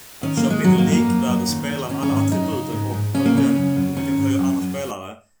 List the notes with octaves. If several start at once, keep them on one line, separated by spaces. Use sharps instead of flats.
D#3 C#4
A#3
D#3
G#3
F#2 F#3
A#3
F#2
A#3
F#2
F#2
D#3
D#3
D#3 C#4
C#4
G#2
C#4
F#2 D#4
C#3
G#2
G#2
C#3 C#4
A#3
C#3 C#4
F#2
F#2
D#3 C#4
G#2
F#2
F#2